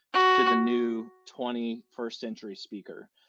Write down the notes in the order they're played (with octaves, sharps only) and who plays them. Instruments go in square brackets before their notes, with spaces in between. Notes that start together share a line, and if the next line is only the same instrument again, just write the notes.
[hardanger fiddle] F#4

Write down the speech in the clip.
to the new 21st century speaker